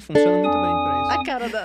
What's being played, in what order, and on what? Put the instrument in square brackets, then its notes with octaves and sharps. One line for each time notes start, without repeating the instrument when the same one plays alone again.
[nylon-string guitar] D4 A4
[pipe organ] F2 G#5 D#6